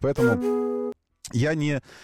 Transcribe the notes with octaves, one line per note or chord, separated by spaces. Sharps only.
B3 A#4
G#4